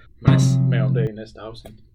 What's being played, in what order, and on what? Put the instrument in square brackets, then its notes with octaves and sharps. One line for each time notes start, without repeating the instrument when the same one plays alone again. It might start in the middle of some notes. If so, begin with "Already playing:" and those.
[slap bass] C3 F3 F#3